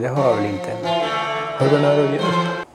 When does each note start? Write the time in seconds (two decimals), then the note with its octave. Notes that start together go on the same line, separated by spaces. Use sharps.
0.16 F3
0.83 E3 F4
1.00 D3 A3
1.60 D#3 F#3 A3
2.19 E3 C5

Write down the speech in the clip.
Det har jag väl inte. Men... Har du varit nära att ge upp?